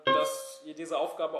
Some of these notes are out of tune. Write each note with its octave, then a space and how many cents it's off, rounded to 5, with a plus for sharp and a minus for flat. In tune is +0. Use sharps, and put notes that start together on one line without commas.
C5 +45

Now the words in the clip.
dass ihr diese Aufgabe